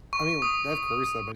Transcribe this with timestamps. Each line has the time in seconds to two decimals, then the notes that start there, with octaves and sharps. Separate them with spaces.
0.13 C#6
0.42 D#6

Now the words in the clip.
I mean, they have Caruso, but